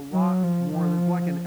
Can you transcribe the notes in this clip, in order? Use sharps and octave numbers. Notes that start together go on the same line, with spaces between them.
F#3
F3
F3